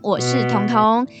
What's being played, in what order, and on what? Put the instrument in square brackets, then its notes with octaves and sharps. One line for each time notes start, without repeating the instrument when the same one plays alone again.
[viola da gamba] B2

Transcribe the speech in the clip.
我是彤彤，